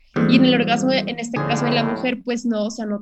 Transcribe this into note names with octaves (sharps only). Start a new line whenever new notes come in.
F2 G#2 E3 G3
D#2 A2 D3 F3 G#4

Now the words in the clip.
Y en el orgasmo, en este caso de la mujer, pues no, o sea, no